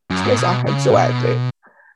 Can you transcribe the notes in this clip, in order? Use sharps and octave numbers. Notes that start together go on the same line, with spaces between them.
F#2
G#2
B2
C#3
G#2
B2